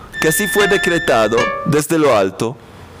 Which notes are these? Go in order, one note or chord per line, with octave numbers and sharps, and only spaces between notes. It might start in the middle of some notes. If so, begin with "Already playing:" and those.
A6
F5
C#5 D5